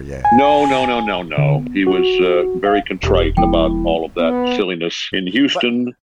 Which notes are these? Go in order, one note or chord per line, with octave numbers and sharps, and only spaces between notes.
G#5
D3
B3
F#4
F5
E1 G4
F3 G#3 B3 E4 A4 G5
B3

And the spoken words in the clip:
Yeah. No, no, no, no, no. He was uh, very contrite about all of that silliness in Houston.